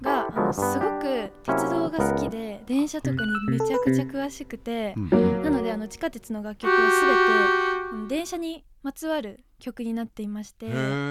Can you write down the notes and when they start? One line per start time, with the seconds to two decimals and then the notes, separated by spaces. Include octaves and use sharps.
0.06 E4 G4 A4 C5
0.36 D3 F3 F#3 G#3 B3 A#4
0.58 G2 B3
0.81 D4 G4
1.48 C3 F#3 A#3 C#4 E4
1.99 C#2 B3 A#4 F#5
3.05 C3
3.19 F#6
3.35 E6
3.48 C3
3.60 A4
3.74 B4
3.87 C3
5.12 F#3 A#3
6.65 F#4 G4